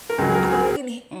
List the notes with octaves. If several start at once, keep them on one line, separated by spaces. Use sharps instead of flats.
A#4
C#2 C#3 F#3 G#4
G#4
A#4
G#4